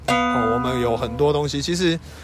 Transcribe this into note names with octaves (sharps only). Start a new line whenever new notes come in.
B3 F5